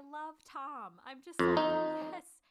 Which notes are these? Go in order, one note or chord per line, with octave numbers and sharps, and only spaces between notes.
F2
D#4